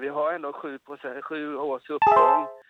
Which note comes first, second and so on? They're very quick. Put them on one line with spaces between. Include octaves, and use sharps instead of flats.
A5 G#4 E5 C5